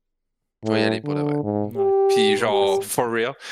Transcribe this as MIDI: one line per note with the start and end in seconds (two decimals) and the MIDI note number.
0.64 0.95 45
1.04 1.39 50
1.44 1.65 44
1.77 2.35 67
2.50 2.79 67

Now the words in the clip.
je vais y aller pour de vrai. Ouais. Puis genre, for real.